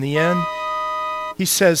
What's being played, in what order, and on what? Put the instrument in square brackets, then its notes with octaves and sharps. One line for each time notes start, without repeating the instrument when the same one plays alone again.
[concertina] D#5 B5 D#6